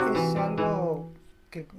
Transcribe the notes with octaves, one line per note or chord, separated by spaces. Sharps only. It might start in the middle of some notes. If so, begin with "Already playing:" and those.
Already playing: C3 F#4
E3
C3
E3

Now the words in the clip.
es algo que